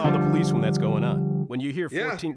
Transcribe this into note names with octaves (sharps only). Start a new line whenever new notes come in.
D3 F3 G3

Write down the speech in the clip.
call the police when that's going on. When you hear 14 yeah.